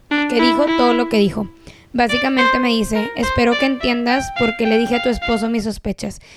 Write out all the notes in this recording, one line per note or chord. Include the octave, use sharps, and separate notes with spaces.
D4
E4
E4
D5
C5
A#4
C5
D5
E5
G5
F5
G5
F5
F5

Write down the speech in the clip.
que dijo todo lo que dijo. Básicamente me dice, espero que entiendas por qué le dije a tu esposo mis sospechas.